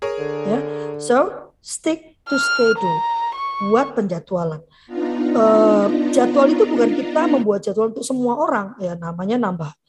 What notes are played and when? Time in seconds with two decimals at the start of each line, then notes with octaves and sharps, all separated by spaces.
0.02 G#4 A#4 C#5
0.19 D3
2.30 F6
2.79 A#5
3.35 C#6
4.87 B3 D4 D#4 F4 A#5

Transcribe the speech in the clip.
Ya. So, stick to schedule. Buat penjadwalan. Uh, jadwal itu bukan kita membuat jadwal untuk semua orang ya namanya nambah